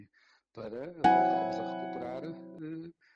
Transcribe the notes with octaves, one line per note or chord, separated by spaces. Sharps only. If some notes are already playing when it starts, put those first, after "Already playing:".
F#3 C4 E4 F#5 G#5